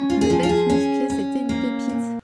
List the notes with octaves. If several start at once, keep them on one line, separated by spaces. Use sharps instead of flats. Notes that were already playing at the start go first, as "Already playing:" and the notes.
Already playing: C#4
F4
G#4
F3 F4
F4
G#4
C#4
C#4
A#3
A#2